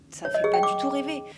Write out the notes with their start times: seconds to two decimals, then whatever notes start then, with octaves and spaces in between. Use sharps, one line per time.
0.25 C#5
0.34 D#5
0.44 G#4
0.54 G5
0.63 D6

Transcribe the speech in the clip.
ça fait pas du tout rêver.